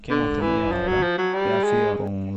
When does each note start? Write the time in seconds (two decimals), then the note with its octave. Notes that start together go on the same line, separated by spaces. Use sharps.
0.10 D3
0.41 E3
0.72 F3
0.88 F#3
1.02 F3
1.17 F#3
1.34 G3
1.63 G#3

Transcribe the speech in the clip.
que hemos tenido ahora ha sido con